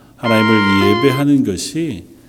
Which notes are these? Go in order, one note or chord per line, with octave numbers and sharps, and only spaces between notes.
A#4 C6
F4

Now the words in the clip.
하나님을 예배하는 것이